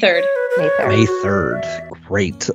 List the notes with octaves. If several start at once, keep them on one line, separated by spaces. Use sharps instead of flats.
C#5
B4
B4
C#5
F#4
F#4
D5
E5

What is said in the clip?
third. may 3rd May 3rd. Great.